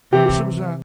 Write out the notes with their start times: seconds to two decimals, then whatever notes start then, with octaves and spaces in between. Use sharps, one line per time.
0.12 C3 E3 G4
0.26 G4